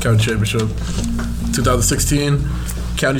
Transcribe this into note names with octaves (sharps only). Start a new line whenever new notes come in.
A2
G3
E3
A#3
A#3
F#1
E1
D3
D#4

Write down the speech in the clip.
County Championship. 2016, County